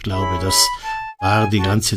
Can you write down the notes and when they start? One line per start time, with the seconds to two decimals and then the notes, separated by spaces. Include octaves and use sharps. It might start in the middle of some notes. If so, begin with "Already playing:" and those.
0.12 E4 G#4 C#5 B5
0.49 B5
0.84 A5
1.21 G#5
1.57 F#4 A5